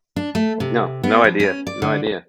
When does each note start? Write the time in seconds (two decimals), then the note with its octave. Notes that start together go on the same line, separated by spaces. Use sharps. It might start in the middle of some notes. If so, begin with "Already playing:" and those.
0.16 D4
0.35 A3
0.60 C3
1.03 B3
1.24 F3
1.40 C#4
1.67 D5
1.82 D3